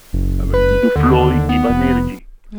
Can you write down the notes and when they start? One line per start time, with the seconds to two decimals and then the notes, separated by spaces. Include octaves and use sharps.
0.13 F#1
0.54 B4
0.96 D#2 D3
1.49 B3
1.69 F1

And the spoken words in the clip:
Duflo y Banerjee.